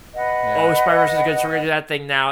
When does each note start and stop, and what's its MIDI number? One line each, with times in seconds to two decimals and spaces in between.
0.15 1.59 71
0.15 1.59 75
0.15 1.59 78